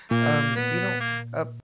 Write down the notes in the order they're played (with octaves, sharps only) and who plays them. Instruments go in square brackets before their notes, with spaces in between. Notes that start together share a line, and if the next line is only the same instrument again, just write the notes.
[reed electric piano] A#2 [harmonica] A#3
[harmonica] B3
A#3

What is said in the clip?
um, you know uh,